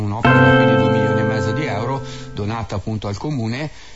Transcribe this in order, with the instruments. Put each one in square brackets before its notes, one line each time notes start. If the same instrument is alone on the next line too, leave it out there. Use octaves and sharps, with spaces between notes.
[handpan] C3 B3 F5 [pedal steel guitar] A4 C5